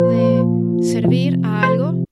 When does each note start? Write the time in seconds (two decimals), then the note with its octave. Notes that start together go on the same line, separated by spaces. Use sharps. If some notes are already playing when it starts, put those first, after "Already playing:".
Already playing: A#2 F3 C5
1.04 C3 F3
1.63 C5